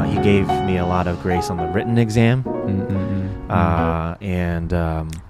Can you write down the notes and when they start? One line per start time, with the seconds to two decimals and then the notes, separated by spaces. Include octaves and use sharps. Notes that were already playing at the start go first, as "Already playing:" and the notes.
Already playing: D#2 C#3 G#3
0.16 F#4 F#5
0.49 F#4 F#5
1.31 F#5
1.36 G#4 G#5
1.58 F#4 F#5
1.79 F#4 F#5
2.45 B2 A#3 D#4 F4 D#5
2.54 C#5
2.62 B3 B4
2.78 B3 B4
2.94 C#4 C#5
3.77 B3 B4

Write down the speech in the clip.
uh, he gave me a lot of grace on the written exam, uh, and um,